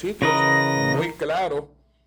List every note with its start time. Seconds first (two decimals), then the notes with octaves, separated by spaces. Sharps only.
0.22 C#3 E3 A#4 B4 D#5 A#6